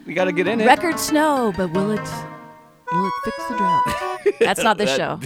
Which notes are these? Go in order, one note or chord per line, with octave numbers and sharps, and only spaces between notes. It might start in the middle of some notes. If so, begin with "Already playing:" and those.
D4
C#3
G#3
A3
A4
G5
A#5
D#3
C4
A#3
B4
C#6
C#5
E4
B4
B5
D5
F#4